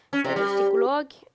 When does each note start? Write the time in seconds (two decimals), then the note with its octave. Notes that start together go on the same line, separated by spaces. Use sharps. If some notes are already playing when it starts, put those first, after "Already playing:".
0.13 C#4
0.24 C3
0.36 G3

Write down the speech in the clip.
uh, psykolog.